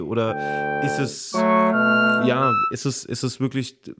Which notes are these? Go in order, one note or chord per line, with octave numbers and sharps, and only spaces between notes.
D2 G5
F#3 A3 C#6
B2 F6
E6